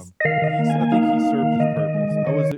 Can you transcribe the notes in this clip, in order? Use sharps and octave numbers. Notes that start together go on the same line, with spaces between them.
D#5
D#3 F5
D#3 D#5
F5
A#3
G#5
A#3
D#4 F5
A#3
A#3
D#3
D#3 D#5
D#3
G#3
D#3
D#3 C#5